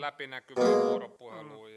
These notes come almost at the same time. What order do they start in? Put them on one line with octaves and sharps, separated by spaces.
B2 A#3 G#3